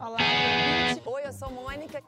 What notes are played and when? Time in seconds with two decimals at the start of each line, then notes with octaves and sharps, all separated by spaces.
0.20 B3 G#4